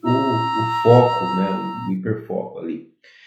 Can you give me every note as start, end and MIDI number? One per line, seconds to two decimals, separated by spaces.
0.04 1.86 82
0.04 1.86 88